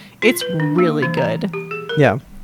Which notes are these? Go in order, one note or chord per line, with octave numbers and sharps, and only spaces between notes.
F4
B4
D4
A#3
E3
A#5
G4
G#4
A#4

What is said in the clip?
it's really good. Yeah.